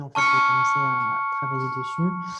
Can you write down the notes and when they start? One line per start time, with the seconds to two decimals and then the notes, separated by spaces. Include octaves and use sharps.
0.15 A5 C#6 F6 C#7